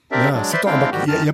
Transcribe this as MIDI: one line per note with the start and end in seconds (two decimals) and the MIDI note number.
0.12 0.29 60
0.12 0.29 62
0.12 0.29 67
0.12 0.29 70
0.12 0.29 74
0.12 0.29 76
0.34 0.52 54
0.34 0.52 56
0.34 0.52 62
0.53 0.61 71
0.53 0.61 72
0.53 0.61 74
0.53 0.61 76
0.53 0.61 84
0.66 0.90 56
0.66 0.90 60
0.66 0.90 62
0.66 0.90 64
0.66 0.90 77
0.66 0.90 79
0.92 1.04 44
0.92 1.04 51
0.92 1.04 55
0.92 1.04 66
0.92 1.04 67
1.08 1.23 42
1.08 1.23 51
1.08 1.23 81
1.08 1.23 89